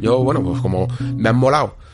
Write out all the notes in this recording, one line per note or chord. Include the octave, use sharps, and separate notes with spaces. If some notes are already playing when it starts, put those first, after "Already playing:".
B2 C4
C#4
B2
C#4
B2
B2
B2 C#4
B2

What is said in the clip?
Yo, bueno, pues como me han molado